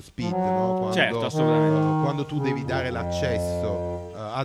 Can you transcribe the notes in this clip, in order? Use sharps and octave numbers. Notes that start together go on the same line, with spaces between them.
F3
F#3
D#3
C#3
F2
F2